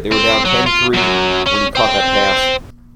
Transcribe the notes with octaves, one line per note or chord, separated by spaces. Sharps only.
C4
F#3
F4
F#2 F#3
C#4
C5 G5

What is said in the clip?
They were down 10-3 when he caught that pass